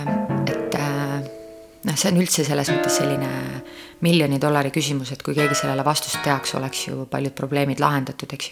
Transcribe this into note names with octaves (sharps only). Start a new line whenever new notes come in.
G#3 A#3 C5 E5 F5 A5
C#3 G3 A#3 E4 C#5 A5
E4 G4 A4 A#4 C#5 D#5
D4 D#4 F4 C#5
B4 D#5 E5 G#5
F#4 A#4 G#5